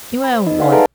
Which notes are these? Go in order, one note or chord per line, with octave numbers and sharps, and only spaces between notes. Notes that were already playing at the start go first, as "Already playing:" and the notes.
C5 B5
D#4 D#5
B4 D5 F5 F#5 G#5 C6
G#4 A4 B4 E5 A5 A#5